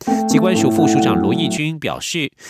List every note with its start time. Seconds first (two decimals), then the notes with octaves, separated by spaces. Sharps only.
0.07 A3 G5
0.31 A3
0.55 A2
0.77 A2 F#5
0.96 F#3 F#5